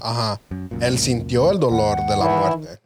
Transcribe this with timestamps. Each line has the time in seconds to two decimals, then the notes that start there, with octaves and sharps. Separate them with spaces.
0.51 F#2
0.71 C#2 F#2 A#2
1.71 D#2 F#5
2.20 D#3 E3 E4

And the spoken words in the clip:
Ajá él sintió el dolor de la muerte.